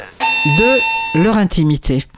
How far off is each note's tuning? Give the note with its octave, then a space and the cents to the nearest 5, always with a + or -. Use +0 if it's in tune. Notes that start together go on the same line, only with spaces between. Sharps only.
A5 +40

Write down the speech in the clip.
de leur intimité.